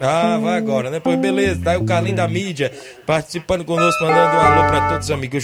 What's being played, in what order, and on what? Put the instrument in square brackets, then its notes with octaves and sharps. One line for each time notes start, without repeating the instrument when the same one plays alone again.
[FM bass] A3
C4
F2
A2
[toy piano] D#5 [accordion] D#6 E6
[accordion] D4 A4 [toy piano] A#4 G5
[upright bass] F#1 [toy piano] G#4 F#5